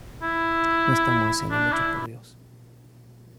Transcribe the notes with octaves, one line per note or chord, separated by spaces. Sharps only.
E4
D4
E4